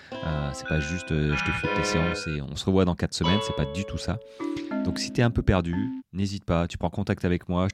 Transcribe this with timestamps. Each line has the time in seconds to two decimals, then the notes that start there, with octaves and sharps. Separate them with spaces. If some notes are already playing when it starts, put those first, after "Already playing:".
0.12 C4 E4
0.66 F#6 G6 D#7
1.29 E3 G3 F6 D#7
1.63 G#2 G3 F4 B4
3.24 A4 C#5 B5
4.39 D4 E4 F#4
4.71 G#3 C4 D#5
5.73 C4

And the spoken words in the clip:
Euh, c'est pas juste euh, je te file tes séances et on se revoit dans quatre semaines, c'est pas du tout ça. Donc si tu es un peu perdu, n'hésite pas, tu prends contact avec moi, je